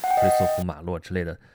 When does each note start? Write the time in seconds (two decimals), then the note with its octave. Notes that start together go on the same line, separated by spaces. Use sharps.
0.04 F#5
0.11 G5
0.17 D#5